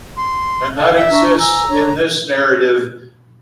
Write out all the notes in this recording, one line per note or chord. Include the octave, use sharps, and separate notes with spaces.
C6
A4 F5
E5
D4 A#5 C#6
G#5 A#5 E6
D4 C#5